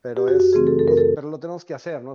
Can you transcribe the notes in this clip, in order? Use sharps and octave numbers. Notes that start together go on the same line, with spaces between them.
G4
F#2 F#4
F#4
C#3 E3 A3 C4 G#4
A4
F#2 A4
A#4
A4